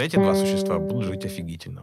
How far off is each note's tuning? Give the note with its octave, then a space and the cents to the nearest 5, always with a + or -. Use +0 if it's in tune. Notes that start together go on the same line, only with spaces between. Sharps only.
G3 -10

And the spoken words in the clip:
эти два существа будут жить офигительно